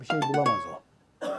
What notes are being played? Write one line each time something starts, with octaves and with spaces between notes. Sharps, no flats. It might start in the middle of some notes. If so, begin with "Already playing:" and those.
F5
A5
F#5
C#5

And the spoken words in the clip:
bir şey bulamaz o.